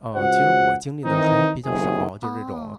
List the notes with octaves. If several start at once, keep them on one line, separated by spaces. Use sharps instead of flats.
C#2 F#4 C5 F#5
D#3 E3 C4 D#4
F#1 B1 C3 D#3 G#4